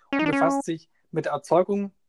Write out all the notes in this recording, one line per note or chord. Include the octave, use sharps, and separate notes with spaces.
C#4
D#4
D4
C#4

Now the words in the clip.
und befasst sich mit der Erzeugung,